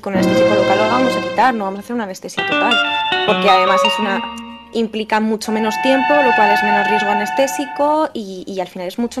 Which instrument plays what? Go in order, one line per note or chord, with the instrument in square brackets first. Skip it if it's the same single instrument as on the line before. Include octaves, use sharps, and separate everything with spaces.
[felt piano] B1 A2 [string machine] C5
[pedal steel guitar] G4
D4
F5
A5
F#4
F#3
D#6
C#5
A#5
A#3
[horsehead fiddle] F#5 A5